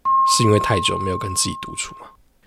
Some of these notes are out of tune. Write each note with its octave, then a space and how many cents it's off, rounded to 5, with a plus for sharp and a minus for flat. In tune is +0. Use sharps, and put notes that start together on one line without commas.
C6 +40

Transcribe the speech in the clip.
是因为太久没有跟自己独处吗？